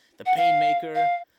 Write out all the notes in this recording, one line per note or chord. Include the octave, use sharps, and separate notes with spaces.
F#5
F5
F5